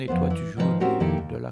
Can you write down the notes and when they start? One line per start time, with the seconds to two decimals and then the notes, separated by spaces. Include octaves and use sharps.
0.08 F2 G#2 B3 C5
0.30 E3
0.57 G#2 D#3 F3 F4 B4 D#5
0.80 C4 C#4 F#4 G4 A#4
1.00 F2 D#3 A#3 E4 G4 A4
1.18 D#2